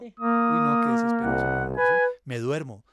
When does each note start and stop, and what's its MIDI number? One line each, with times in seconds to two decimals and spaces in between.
0.20 1.47 58
0.20 0.92 87
1.23 1.75 36
1.23 1.65 78
1.77 2.08 71
1.77 2.04 80